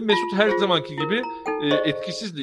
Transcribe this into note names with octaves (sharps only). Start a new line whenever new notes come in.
F4 A5
F4 G#4 C5
E4 A#4
A#5
D#4 A4 G5
G#4 C5 D5 D#5 C#6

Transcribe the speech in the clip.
Mesut her zamanki gibi e, etkisizdi.